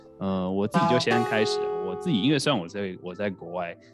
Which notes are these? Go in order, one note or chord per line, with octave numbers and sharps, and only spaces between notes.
E3
F#4 G#4